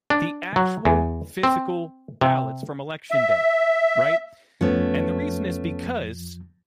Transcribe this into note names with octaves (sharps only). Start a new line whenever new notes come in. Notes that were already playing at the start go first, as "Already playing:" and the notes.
D4
F#3
E2
C4
C3
E5
F2 F3 A3 B3 C#4